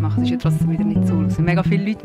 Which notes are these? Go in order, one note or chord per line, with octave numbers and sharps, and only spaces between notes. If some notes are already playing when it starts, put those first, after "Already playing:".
Already playing: G#2
B3
D#3
E3
G#3
G#2 F#3
D#3
E3
E3